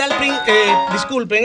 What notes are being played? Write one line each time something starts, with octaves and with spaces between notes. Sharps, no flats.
G#3 B3 D#5
B2 F#5
G#3 B3
C#3 A#5
G#3 C#4